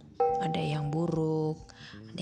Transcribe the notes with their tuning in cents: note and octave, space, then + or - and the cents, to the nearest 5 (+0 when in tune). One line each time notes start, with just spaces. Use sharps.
B4 -35 G5 +0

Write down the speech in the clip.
ada yang buruk, ada